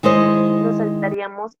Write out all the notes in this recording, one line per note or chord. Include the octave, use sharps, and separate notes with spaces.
D#3 G#3 E4 C5 D#5